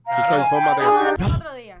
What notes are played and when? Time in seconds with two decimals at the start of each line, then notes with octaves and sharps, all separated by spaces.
0.05 F5 A#5
0.36 G#5
0.53 G5 B5
0.78 D4 G#4 D#6
0.98 D4 D#4 G4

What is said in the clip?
Claro. Chucho, infórmate. Hablamos de eso el otro día.